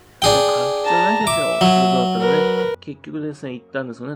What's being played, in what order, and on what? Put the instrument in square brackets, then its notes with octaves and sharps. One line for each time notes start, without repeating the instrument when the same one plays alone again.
[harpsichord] D4 G#4 G5
[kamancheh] A5 A#5
[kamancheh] E5 [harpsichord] D6
[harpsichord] F#3
[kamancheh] A#4 B4